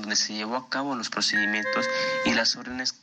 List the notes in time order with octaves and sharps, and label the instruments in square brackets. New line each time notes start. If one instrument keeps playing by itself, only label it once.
[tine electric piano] G#6 A#6
[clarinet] C5